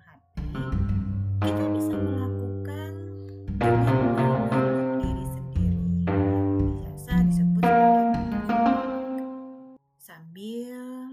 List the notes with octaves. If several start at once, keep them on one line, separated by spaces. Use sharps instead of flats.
D3
C3
G2
G2
G#2
G2
G2
A#2
A#2
C3
A#2
C3
A#2
C3
C3
F2
G2
D3
F3
A#3
A#3
G#3
A#3
C4